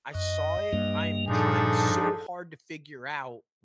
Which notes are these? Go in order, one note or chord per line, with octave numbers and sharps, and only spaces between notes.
F#2 D#5
G2 A#3
A#2 F3 D4 D#4 G#4 A4